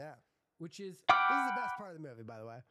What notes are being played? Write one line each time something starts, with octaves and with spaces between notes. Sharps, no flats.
F#5 G5 B5 D6 F6